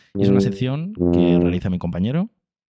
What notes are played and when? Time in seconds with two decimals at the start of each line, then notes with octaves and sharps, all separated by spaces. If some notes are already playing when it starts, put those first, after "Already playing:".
0.15 G2
0.99 F2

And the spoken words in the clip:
Y es una sección que realiza mi compañero,